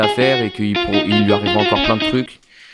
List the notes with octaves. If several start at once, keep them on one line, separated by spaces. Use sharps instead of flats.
G#4
F#4
F4
D#4
F4
G#4
F4
F#4
F4
C#4
D#4
D#4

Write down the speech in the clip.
à faire et qu'il il lui arrivera encore plein de trucs